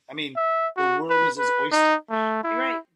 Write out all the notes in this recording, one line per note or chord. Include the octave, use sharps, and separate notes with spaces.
E5
F#4
B4
B4
D#4
A3
E4